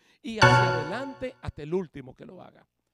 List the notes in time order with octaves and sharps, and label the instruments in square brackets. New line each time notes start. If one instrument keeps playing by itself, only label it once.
[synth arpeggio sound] B2 C#5 A5 F6 F#6